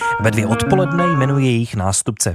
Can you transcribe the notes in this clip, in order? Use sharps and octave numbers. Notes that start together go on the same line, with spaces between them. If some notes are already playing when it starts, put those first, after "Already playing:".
A#4
G#2
A2
A#3
C#3
C#4
C#5
D3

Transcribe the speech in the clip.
Ve dvě odpoledne jmenuje jejich nástupce.